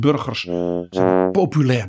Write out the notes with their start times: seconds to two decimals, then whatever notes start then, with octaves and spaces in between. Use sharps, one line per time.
0.46 F2
0.94 F#2